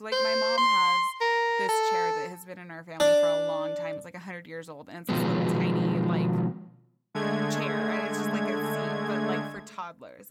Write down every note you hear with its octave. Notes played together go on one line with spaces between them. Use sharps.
C5
C6
A#4
A4
D4
B2 D#3 F3 F#3 G#3 B3
D3 G#3 A3 G#6